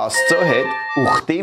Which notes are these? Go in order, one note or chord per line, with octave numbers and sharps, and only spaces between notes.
C5 A#5 A#6
D6
A5
D6
D#6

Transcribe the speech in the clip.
Աստծո հետ ուխտի